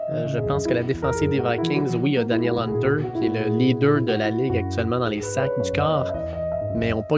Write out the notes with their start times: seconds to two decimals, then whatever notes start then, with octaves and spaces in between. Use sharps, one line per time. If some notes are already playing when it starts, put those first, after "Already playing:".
Already playing: D#5 E5
0.11 D#3
0.25 C#3
0.38 A#2 G#4
0.46 E2
0.52 F#2
0.65 F#2 E4
0.94 E2
1.02 A#4
1.15 G#4
1.20 F#2 A#4
1.34 G#2
1.39 F#4
1.49 A#2
1.58 E4
1.62 E3
1.75 F#3 F#4
1.90 E3
2.03 F#3
2.17 A#3
2.31 G#3 E4
2.44 G#3
2.49 F#4
2.58 A#2
2.67 G#4
2.72 A#2
2.85 A#2 F#4
2.99 B2
3.04 F#4
3.13 B2 E4
3.22 F#4
3.27 A#2
3.40 G#4
3.95 E4
4.08 F#4
4.23 E4
4.50 F#2 F#4
4.78 F#4
5.05 G#2 G#4
5.23 B4
5.36 B4
5.42 C#5
5.60 F#2 C#5
5.73 F#2
5.78 D#5
5.87 E2 C#5
6.01 F#2
6.09 E5
6.14 E2 D#5
6.33 D#5
6.52 E5
6.61 G#2
6.70 F#2
6.77 E2
6.83 F#2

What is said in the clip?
Euh, je pense que la défensive des Vikings, oui, il y a Daniel Hunter, qui est le leader de la ligue actuellement dans les sacs du corps, mais n'ont pas